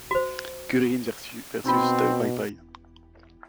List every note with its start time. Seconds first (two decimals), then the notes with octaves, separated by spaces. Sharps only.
0.11 F#4 C5
1.66 B2 C4 D#4 F4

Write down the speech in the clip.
Kuririn versus, versus Pai Pai.